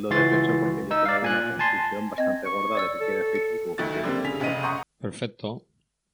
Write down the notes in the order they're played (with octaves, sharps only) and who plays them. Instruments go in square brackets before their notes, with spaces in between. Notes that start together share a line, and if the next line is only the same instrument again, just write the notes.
[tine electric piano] C#2 E3 F#4 C6 A6
D#4 E6
D5 F5
A#2 G#5 F#6
G#5 A5 C6
[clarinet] C4 [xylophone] D#5 G#6
[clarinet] C#6
[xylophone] C#5 D5 E6
[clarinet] A4
[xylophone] C#7
[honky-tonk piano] D2 D#3 A3 F#4 A6
D3 G3 A#3 C4
C#3 G#4 B6 F7
F1 A#1 C#3 D#5 D#7
F#5 A#5 C6 C#6 D#6 G6